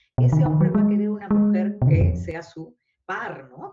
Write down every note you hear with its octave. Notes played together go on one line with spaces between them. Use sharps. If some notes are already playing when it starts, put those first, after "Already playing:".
B2
D#3
D#3
F#3
G#3
G#3
B2
D3
F#2
F2